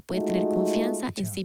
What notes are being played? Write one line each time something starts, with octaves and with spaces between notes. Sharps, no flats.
G#3 A3 D#4 F4 F#4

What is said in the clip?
puede tener confianza en sí